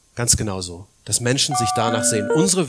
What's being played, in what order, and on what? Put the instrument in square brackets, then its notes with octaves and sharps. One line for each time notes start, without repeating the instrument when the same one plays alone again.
[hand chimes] F#5 D6
B3 D5 F#6
[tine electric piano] A#4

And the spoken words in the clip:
ganz genauso, dass Menschen sich danach sehen. Unsere